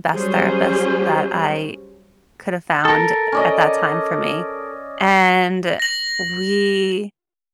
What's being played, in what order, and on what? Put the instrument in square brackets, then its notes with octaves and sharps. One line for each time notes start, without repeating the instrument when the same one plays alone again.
[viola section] F#3 G3 C#4 G#4 C5
[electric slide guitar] A4 A#4
[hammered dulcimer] C#4 D5 D#5
[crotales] A#6 F#7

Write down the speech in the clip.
best therapist that I could have found at that time for me. And we